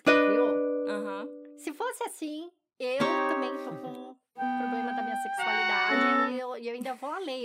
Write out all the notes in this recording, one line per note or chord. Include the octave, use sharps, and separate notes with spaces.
D4 B4 D#5
C4 D#4 G4 C#5
B3 G5
F#4 F#5 A#5
B3 C#4 A4 A#6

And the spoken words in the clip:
que ele criou. Aham. Uhum. Se fosse assim, eu também tô com problema da minha sexualidade e eu, eu ainda vou além.